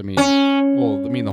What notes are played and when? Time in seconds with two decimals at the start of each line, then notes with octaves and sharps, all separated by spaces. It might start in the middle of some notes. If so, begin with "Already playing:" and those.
0.17 C#4